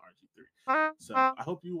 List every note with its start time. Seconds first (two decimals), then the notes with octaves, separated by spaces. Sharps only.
0.68 C4
0.74 D#4
1.15 C4